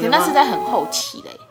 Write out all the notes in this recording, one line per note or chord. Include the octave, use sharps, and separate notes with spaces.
G5
F#4 G#5
A4 G#5
B3 E5